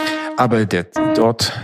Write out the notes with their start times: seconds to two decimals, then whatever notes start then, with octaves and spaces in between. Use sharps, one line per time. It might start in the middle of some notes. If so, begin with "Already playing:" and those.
Already playing: D#4
0.96 D#4